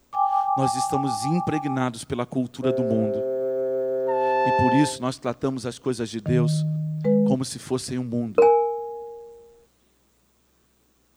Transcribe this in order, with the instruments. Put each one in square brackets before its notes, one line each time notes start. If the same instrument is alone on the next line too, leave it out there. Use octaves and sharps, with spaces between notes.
[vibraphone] G5 G#5 D6
[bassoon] C3
[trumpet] A5
[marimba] D#3
G#3 B4
[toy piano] A#4 G#5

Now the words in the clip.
nós estamos impregnados pela cultura do mundo, e por isso nós tratamos as coisas de Deus como se fossem um mundo.